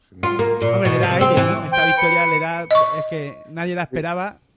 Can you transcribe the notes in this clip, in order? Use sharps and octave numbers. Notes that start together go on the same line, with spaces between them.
F4
A#3
A#2
B2
C3
C4
E3
C5 G5
B4 C#7
D#5 C#6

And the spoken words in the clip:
Si no, Hombre, le da aire, ¿no? Esta victoria le da... Es que nadie la esperaba,